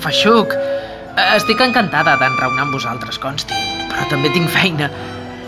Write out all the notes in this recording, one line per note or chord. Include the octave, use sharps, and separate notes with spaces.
C#5
D#6
D6
G5
F4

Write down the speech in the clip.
feixuc. Eh, Estic encantada d'enraonar amb vosaltres, consti, però també tinc feina.